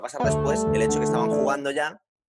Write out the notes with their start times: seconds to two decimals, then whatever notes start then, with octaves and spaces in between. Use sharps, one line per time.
0.20 B3
0.24 D2 A3
0.46 G3
0.67 D2
0.89 D3
1.09 E3
1.31 D4